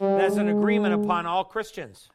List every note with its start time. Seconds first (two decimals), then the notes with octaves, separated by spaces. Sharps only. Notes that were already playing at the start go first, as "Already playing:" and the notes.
Already playing: G3
0.26 G#3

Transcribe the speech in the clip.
That's an agreement upon all Christians.